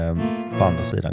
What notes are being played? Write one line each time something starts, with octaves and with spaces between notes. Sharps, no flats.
A3 A#3 F4
A#2 E3 C#5